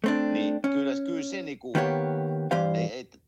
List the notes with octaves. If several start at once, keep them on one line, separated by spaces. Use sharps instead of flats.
A3 C4 D4
C#4
D#3 A#3 B3 G4 C#5
G2 E3 G4 C5 F5